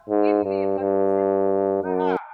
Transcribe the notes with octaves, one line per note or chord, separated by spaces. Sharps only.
G#2
G2
G2
F#2